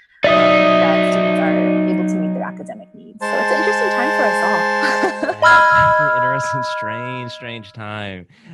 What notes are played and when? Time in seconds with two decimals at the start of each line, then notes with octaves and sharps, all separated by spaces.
0.24 F#3 D#4 D5 E5 D#6
3.21 G#3 C5 A5
5.42 D#5 B5 E6 F6 G#6